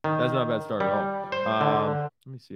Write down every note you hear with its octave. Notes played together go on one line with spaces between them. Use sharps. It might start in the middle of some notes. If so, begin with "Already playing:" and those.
D#3
G3
C5
D3